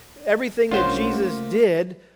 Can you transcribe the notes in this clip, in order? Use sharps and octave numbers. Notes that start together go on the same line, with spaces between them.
B1 G#3 A#3 C#4 D4 F4 C5 F#5
A3 A#3